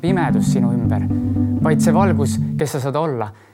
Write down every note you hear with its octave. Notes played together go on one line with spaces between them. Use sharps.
D3 B3
C4
G3 B3
D3 G3 B3
G2 B3 D4
B3 D4
G2 C4
B3 D4
D4
D3 A3 C4
G2
D3